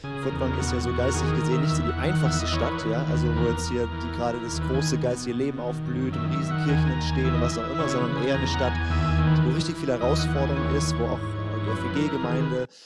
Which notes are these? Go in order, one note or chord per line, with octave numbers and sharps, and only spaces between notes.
C#3 G#4
A#4
E2
A#4
B2 F#4
E2
A#4
D#3 G#4
A#4
D#3
E5
E2 E5
F#5
D#3
F#5
E2 E5
D#5
E3 C#5
A#4
B4
D#3
D#2
E2 A#4
E2
E3
E3
D#2
B4
D#3 G#5
B2
B2
D#3
F#2
D#3 E5
E5
D#3
F#5
D#2 G#5
A#5
D#2
G#5
E3 E5
D#5
E5
E3
C#3 C#5
B4
C#3
G#5
E2 A#5
F#5
E2 G#5
D#2 E5
G#5
D#3
B4
E3
E3
D#2 D#5
F#5
E3
G#5
D#2 C#5
E3
G#2
E3
F#2 B4
E3 A#4
D#3 G#4
B4